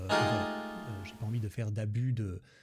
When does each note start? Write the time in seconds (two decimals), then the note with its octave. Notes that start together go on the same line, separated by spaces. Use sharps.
0.10 G#3 A3 D#4 F4 G4 G#4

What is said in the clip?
et voilà. Euh, j'ai pas envie de faire d'abus de